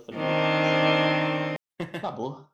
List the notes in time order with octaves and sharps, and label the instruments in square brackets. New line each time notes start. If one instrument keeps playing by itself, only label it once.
[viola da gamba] D#3 C4 D4